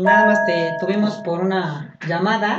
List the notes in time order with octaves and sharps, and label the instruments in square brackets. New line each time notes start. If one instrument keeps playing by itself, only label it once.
[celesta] D#5 E5 A#5 G#6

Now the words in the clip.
Nada más te tuvimos por una llamada.